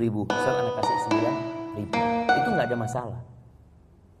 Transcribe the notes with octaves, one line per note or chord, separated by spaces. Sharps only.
B3
A#5
E4
A#3
F#5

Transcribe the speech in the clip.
ribu. Ustaz anak kasih 9 ribu. Itu nggak ada masalah.